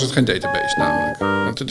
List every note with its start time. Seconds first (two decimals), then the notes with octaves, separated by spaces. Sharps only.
0.44 C#5 G#5
0.77 D#2 D4
1.21 G2 A#4